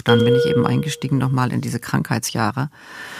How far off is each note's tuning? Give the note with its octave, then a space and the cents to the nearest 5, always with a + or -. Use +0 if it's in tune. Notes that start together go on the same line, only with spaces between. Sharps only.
A#4 +40